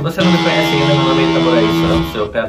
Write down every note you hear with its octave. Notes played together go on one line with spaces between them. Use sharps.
E3 G#4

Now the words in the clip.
você não me conhece ainda, meu nome é Itaboraí Santos, eu opero